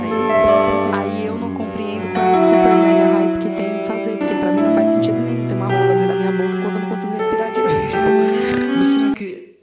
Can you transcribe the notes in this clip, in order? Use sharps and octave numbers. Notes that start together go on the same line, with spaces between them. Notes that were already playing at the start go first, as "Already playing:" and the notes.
Already playing: G2
A4
E5
D5
F#2
G2
F#3
F#4
E4
F#4
E4
G3
F#3 D4
A2 E4
B2
F#3 G4
G3 A4
A4
A3 G4
B3
C#4